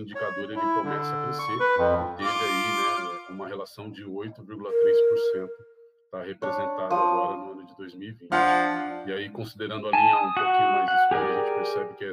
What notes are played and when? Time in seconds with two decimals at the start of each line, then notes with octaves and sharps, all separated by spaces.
0.15 C#5
0.56 E4
0.84 D3
1.39 C#6
1.60 B4
1.78 F2
2.22 F4 D6
4.71 A#4
6.42 D4 C#5
6.90 F3 D#6
8.32 F3 D4 F4 F#5 F6
9.93 G#5 A5
10.13 D#6
10.37 F#4 F#5
10.88 F#5
11.11 G4 G#4 A#4 D5